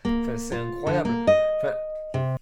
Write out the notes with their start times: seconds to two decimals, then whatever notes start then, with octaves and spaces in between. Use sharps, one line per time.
0.05 A#3
0.52 F4
0.87 D3
1.05 A#3
1.27 D#5
2.14 C3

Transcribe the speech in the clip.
Enfin, c'est incroyable. Enfin.